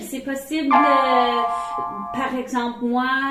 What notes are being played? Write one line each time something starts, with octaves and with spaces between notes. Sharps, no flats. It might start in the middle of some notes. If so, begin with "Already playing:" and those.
F5 G#5 A5 C6 D6